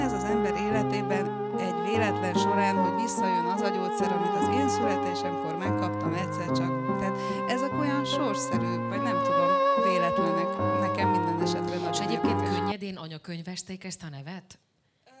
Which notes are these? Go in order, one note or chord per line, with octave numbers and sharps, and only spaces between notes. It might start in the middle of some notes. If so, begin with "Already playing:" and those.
Already playing: C2 G#4
G#3
C3
G#3
A#3 G#4
G#2
G3 A#4
C#4
A#3 A#4
A#3 G#4
G3
G2
C#4
C#4
G#2 C5
D#3
C3
G3
G3
C3
C#4
A#2
C#4 C#5
C#4
A#3
G3
G#2 C#5
G#2 A#4
F3 G#4
F4 G#4
G2